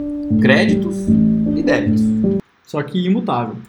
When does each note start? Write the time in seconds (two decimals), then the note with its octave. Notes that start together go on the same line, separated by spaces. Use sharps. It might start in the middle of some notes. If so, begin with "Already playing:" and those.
Already playing: D4
0.30 A2
0.68 G3
1.07 A1
1.46 D4
1.85 A2
2.24 G3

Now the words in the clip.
créditos e débitos. Só que imutável.